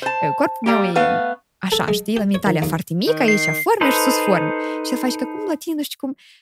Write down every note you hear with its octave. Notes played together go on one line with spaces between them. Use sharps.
C5 A5
G3 A#3 G4
A3 B3 B4 F5
A4
G#3
G4
C#5
D#3
D#2
D#3
C7
D#4 A4 B4 C5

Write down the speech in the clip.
e, corpul meu e așa, știi, la mine talia foarte mică, aici forme și sus forme. Și el face că acum la tine, nu știu cum,